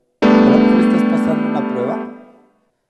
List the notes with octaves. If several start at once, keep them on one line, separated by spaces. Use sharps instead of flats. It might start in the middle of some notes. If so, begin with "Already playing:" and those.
G3 A3 B3 D4